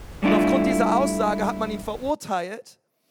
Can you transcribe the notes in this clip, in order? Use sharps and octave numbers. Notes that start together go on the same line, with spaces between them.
G3 A3 D4 E4 F4